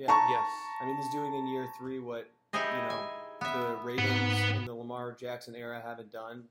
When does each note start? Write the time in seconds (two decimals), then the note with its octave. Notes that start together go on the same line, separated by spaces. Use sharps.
0.08 A5 A#5 C#6
2.53 D#4 E4 G4 G#4 C5 D#5
2.90 G#5
3.41 B3 E5
3.98 G#2 B4 F#5